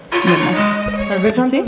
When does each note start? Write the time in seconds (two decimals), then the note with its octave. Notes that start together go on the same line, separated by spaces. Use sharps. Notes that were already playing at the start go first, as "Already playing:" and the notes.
0.12 F4 C#5
0.26 F4
0.41 D#4
0.55 G#3 D#5
0.98 C#5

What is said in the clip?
¿verdad? Tal vez antes ¿Sí?